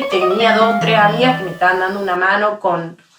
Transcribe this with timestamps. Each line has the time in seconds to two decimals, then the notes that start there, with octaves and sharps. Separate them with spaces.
0.02 C#5
0.12 D5
0.21 D#5
0.31 E5
0.40 G#3 F5
0.61 G#3 F5
0.81 E3 E5
1.01 E3 D#5
1.22 E3 D5